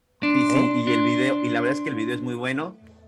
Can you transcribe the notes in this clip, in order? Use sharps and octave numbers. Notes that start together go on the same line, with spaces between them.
D4 C6
D4